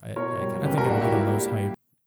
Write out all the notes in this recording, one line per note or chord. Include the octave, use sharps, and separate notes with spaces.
B2 A#4 C#5
G3
C#2 G4 B4
F#4 A#4
G4
A#3 D4 F#4
E4 G4
G3 E4 G4
G3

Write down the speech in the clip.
I, I kind of I think it'll be with the most hype